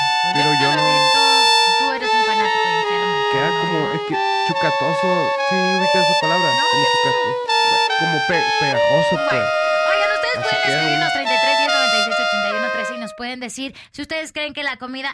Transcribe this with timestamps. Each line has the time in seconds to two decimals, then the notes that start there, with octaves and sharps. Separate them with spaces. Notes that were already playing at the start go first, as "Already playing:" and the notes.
Already playing: F#5 A5
0.34 A5
0.76 C5 A5
1.18 A#4
2.02 A4 A5
2.44 A#5
2.86 G#4 A#5
3.70 G#4
4.13 G4 A5
4.54 C#5 A5
4.97 A5
5.38 G#5
5.80 D5 A5
6.22 C#5 A#5
6.64 B4
7.48 A#4 A5
7.90 A4 G5
8.32 A4 G#5
8.74 D5 A#5
9.17 D#5 F5
10.43 E5 F#5
10.84 F5
11.26 E5 A5
11.68 D#5 F5
12.10 D#5 F5
12.52 C5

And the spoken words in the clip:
pues Pero yo nunca yo lo no- he visto. Tú eres un fanático y enferma el Queda porno, como, ¿no? es que chucatoso, sí ubicas esa palabra. No, como ¿qué es eso? chucatoso. Bueno, como pe- pegajoso, pues. Bueno, oigan, ustedes Así pueden escribirnos uno. 33 10 96 81 13 y nos pueden decir si ustedes creen que la comida